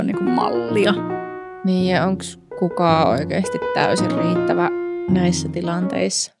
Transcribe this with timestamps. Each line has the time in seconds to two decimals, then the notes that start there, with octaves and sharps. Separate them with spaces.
0.14 F4
0.27 F#4
0.41 G#4
0.55 F4
0.68 A#2 F3 D#4
0.82 F4
0.96 D#4
1.10 F#4
1.79 F2 C#3 F3
2.51 B4
2.71 B4
2.88 F#2 F3
3.44 B4
3.62 B4
3.81 B4
3.98 A#2 F3 D#4
4.09 C#4
4.17 D#4
4.35 F4
5.08 F2 D#3
5.64 D#4
5.82 C#4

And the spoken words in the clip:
on niin kuin mallia. Niin ja onko kukaan oikeasti täysin riittävä näissä tilanteissa?